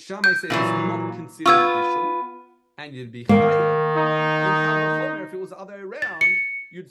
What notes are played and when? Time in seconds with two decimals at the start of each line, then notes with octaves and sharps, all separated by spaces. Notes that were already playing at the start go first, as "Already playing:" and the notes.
0.24 G6
0.50 A#2 E3 F#3
1.46 B3 F4 C#6 E6 G#6
3.29 D#3 A#3
3.96 D#4
6.02 A6
6.21 C#7